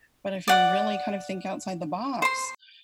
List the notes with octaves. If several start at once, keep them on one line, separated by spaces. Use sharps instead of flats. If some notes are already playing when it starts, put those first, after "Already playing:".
D5 F#5 D6
C5 C6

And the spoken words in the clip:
But if you really kind of think outside the box,